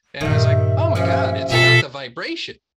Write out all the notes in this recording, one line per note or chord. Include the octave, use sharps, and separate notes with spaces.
G2 A#2 D#3 G3 E5
F3 G3 C#4
B2 F4 A4 E5